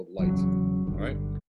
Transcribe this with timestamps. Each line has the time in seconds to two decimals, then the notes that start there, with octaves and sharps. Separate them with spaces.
0.19 E1 E2 C#3 F#3
0.87 G1 G2 D3